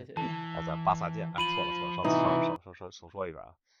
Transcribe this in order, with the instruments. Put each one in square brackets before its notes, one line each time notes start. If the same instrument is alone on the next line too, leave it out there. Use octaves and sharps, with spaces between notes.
[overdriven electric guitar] E3 [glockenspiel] A5
[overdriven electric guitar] F3 F4 [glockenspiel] B5 D#7 F#7
[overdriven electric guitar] C3 F#4 [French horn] E3 [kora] D#4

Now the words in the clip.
哎，咱们巴萨见。哎，错了错了，稍稍稍稍稍重说一遍啊。